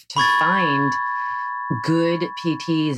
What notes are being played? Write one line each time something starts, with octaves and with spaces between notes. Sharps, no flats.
B5 C#6 G#6 A6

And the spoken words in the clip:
to find good PTs